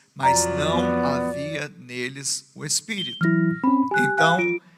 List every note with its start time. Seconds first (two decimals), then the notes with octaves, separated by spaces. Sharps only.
0.23 F2 F3 F#3 D5 A#5
0.72 B3
2.98 G7
3.21 E3 F#3 E4 F6 A#6
3.64 C4 C#4 B5
3.91 G4 G#5 F#6
4.17 F5 G#5 F#6
4.38 F4 D7